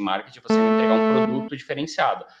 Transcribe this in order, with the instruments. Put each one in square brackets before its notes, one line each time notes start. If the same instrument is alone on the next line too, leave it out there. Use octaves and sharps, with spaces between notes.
[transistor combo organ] A3